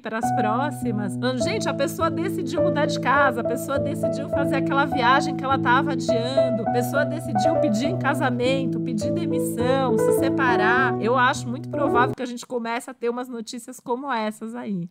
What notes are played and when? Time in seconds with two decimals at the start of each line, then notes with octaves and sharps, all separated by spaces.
0.23 B2 F#5
0.82 B2
1.40 A2 E3 E5
1.98 A2 E3
2.57 A2 E3 D5
2.87 D5
3.15 A2 E3 D5
3.45 E5
3.75 A2 E3 D5
4.03 E5
4.33 A2 E3 E5
4.91 A2 E3 F#5
5.50 A2 E3
6.08 B2 E5
6.37 E5
6.66 B2 F#5
6.96 E5
7.25 B2
7.35 F#5
7.45 E5
7.55 D5
7.84 B2 E5
8.42 A2 E3
9.01 A2 E3 D5
9.31 B4
9.60 A2 E3 B4
9.89 A4
9.98 B4
10.08 A4
10.18 A2 E3 E4
10.48 F#4
10.77 B2
11.35 B2
11.73 D4
11.79 E4
11.87 F#4
11.93 B2 G#4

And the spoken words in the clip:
para as próximas. Gente, a pessoa decidiu mudar de casa, a pessoa decidiu fazer aquela viagem que ela estava adiando, a pessoa decidiu decidiu pedir em casamento, pedir demissão, se separar, eu acho muito provável que a gente comece a ter umas notícias como essas aí.